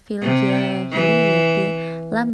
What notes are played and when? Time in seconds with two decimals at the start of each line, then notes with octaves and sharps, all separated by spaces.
0.21 C3
0.92 E3